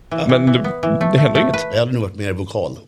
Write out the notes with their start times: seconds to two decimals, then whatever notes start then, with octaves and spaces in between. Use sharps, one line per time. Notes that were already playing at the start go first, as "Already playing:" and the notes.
0.11 E3
0.29 E3
0.47 E3
0.64 B3
0.83 E3
1.01 A3
1.18 A3
1.35 A3
1.54 B4